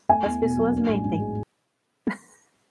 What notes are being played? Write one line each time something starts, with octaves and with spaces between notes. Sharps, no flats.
A3 G#5
E2
B2
F#3
D4
A1
G#2
G#3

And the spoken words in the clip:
as pessoas mentem.